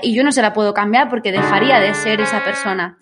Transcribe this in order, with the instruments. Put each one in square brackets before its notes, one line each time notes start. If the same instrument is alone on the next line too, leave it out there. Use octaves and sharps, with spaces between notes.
[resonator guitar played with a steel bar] D3 G#3 [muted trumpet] D4 [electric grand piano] D#4 F#4 D#5
[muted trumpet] C#4 [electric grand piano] C5 G#5